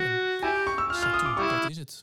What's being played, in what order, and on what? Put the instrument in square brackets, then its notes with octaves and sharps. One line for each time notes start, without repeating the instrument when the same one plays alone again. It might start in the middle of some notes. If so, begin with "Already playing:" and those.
Already playing: [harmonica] F#4
[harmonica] E4 G4 [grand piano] G#5
[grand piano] C#6
E6
[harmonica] F4 [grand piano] F6
[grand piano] F6
D#6
D6
[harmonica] G3 E4 [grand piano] C#6